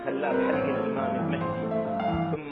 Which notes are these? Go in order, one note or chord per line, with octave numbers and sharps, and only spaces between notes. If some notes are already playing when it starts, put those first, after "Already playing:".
Already playing: F4
G3
A#4
C4 B4
C5
A1 C#5
A3
G2
E3
A1 C5
A3
E5
G2
F5
E3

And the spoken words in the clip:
خلاه بحلق الإمام المهدي ثم